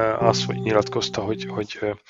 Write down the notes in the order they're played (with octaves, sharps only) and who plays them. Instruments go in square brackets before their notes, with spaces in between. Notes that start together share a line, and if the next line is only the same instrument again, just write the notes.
[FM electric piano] B2 F#3 G4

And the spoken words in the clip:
azt nyilatkozta, hogy, hogy